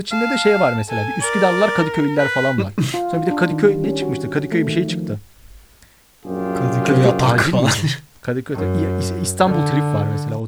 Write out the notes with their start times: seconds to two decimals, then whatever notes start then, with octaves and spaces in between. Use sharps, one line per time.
0.11 F5 A5
0.88 A4 G#5
1.22 A#4 D5
2.18 B4
2.94 F4
3.14 F4
3.31 D4
3.49 D#3
3.68 G3
3.84 C#4
4.02 F#4
4.52 A3
4.67 D#3
4.89 F3
6.24 A#1 F#2 F4 G4 G#4
8.54 F#2
9.45 D3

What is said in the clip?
içinde de şey var mesela. Bir Üsküdarlılar Kadıköylüler falan var. sonra bir de Kadıköy ne çıkmıştı? Kadıköy bir şey çıktı. Kadıköy, Kadıköy Atak acil falan. miydi? Kadıköy İstanbul Trip var mesela o